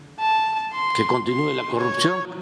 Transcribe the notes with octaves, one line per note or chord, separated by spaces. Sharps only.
A5
C6
C6
C#5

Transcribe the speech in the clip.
que continúe la corrupción.